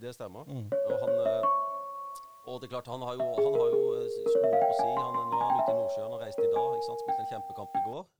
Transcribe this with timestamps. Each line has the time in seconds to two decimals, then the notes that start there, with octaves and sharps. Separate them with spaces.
0.72 C#5
0.90 C5
1.07 C#5
1.26 E5
1.43 C#6
3.20 E5
3.38 G#4
3.55 A#4
3.73 G#4
4.26 A#4
4.35 C#5
4.44 E5
4.53 F5
4.62 G5
4.79 G#5
4.97 C6
5.14 C6
5.32 A#5
5.41 G#5
5.50 G5
5.59 E5
5.68 C#5
6.38 A#4
6.56 G#5
7.08 G5
7.75 G5